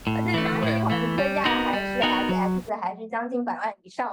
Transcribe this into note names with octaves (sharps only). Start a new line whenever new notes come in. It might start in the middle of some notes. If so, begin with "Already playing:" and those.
A2
E3 A3
A2
E3 A3
G3
B3 D#4 F#4 A#4
G3
B3 D#4 F#4 A#4
F#3